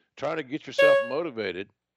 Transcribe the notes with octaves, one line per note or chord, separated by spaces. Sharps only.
C#5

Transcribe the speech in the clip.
trying to get yourself motivated,